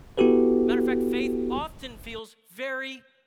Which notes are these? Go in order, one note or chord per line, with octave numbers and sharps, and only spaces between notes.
B3 E4 F#4 G4 A4 B4